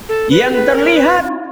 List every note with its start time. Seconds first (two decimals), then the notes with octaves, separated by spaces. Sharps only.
0.09 A4
0.31 B4
0.53 B4
0.74 A#4
0.96 B4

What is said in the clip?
yang terlihat